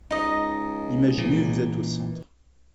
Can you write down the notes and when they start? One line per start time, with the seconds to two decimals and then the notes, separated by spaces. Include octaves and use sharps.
0.11 C#2 D#4 D#5
1.18 A#2 E3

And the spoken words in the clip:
Imaginez, vous êtes au centre.